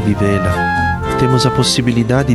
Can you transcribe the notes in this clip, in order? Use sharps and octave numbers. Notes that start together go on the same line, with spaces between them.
D#5
G#5
A4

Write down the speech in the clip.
vivê-la. Temos a possibilidade